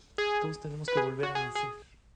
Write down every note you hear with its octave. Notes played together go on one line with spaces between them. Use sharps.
G#4
B4
G#4
F#4
G#4
G#4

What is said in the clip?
todos tenemos que volver a nacer.